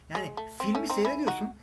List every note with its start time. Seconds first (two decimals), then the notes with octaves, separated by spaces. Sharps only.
0.15 G#3
0.37 A3
0.60 C4
0.75 A3 C#4
0.90 C4 D#4
1.05 C#4 E4
1.27 D#4 F#4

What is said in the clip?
Yani filmi seyrediyorsun.